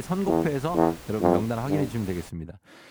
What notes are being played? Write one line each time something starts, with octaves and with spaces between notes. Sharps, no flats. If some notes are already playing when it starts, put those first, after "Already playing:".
E2
E2
F2
G2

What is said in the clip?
선곡표에서 여러분 명단 확인해 주시면 되겠습니다.